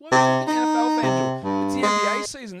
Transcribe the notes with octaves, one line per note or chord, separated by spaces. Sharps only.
C3
D#4
C3
G2
G#3